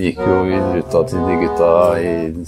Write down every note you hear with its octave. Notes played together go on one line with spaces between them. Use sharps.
F#3 B3 A#4
F3 A3 B3
C3
G#3 B3
G2 G3
A3